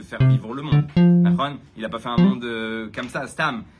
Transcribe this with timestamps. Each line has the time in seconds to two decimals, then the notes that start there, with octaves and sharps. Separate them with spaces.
0.20 C3
0.72 D3
0.97 F3
2.18 F3
2.24 G3